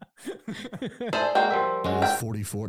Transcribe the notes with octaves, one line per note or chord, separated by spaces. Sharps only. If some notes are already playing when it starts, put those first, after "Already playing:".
G#4 A4 C5 D5 E5
G#3 A#3 F#4 G5
F3 G3 A#4 E5 C6
G#3 C#4 F#4
G5